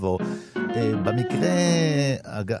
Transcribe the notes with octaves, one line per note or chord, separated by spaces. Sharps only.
F2 C3 F3 G#3
G#2 F#3 A#3 F#4
F4
C#4
F2 C3 F3 D#4
F4
F#4
F#2 C#3 G#3 F4
D#4
C4
C#4
F#2 F3 A#3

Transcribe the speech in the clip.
או אה, במקרה אג-